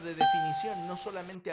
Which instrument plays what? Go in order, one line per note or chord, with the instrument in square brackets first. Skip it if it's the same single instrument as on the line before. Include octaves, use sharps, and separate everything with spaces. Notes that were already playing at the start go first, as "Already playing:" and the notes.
[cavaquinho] G5